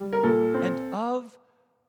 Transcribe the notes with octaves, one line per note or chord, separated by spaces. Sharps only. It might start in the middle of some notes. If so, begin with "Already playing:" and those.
Already playing: G3
A#4
A#2 A4
C4